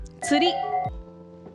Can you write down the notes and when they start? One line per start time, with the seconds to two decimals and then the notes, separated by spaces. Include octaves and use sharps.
0.22 F5
0.34 F#5
0.46 C#5 G5
0.63 G#4
0.72 F#5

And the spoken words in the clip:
釣り。